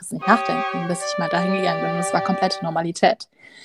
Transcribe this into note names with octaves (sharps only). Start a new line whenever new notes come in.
G4 C#5 D#6
D5
G4